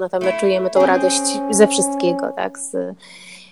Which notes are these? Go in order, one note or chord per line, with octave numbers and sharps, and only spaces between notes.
A3 E4
C4 C#4 G#4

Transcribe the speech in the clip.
no to my czujemy tą radość ze wszystkiego, tak? Z,